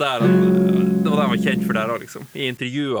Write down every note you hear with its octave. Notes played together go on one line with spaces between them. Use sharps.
C#2 F#3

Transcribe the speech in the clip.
der han Det var det han var kjent for der òg, liksom. I intervjuer